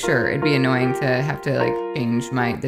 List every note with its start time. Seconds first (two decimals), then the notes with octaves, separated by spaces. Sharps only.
0.03 F4 A#4
0.42 F4 A#4
0.82 G4
1.60 F4 A#4
2.39 G4